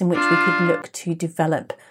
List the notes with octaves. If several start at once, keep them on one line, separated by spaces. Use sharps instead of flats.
D4 F4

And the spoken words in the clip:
in which we could look to develop